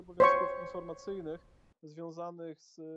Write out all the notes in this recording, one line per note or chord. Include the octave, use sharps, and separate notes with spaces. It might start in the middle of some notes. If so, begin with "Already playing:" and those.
C5 C#5 C#6